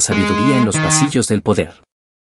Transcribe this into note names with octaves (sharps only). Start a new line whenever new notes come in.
G#3
D#3